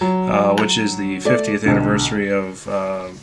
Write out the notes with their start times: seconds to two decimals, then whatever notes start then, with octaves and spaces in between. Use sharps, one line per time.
0.01 F#3
1.25 A3 D5
1.66 B1 D3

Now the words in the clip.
uh, which is the fiftieth anniversary of uh,